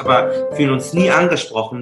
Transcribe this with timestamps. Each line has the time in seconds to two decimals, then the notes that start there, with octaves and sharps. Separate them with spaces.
0.05 D3 C5
0.21 C4
0.36 C4
0.51 D3 D5
0.65 D3
0.82 C4
0.96 C4 C5
1.12 D3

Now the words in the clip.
aber fühlen uns nie angesprochen.